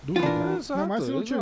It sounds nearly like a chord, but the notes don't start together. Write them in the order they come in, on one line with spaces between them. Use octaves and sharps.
F4 E3 D4 A#4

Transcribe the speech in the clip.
Duvido. É, exato, Ainda mais se não exato.